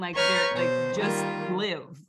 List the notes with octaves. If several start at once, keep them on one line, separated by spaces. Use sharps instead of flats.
B4 C#5 A#5 C#6 F6 G6
B2 C5
D#3 G3 A#3 F4